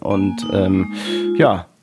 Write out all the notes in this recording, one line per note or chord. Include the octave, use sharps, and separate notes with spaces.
A#3 G#5
D#4
G#3
F4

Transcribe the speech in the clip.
Und ähm, ja,